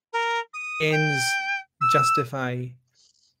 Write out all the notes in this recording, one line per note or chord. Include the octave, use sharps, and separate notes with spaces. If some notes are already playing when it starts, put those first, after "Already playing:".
A#4
D#6
G5
E6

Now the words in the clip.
ends justify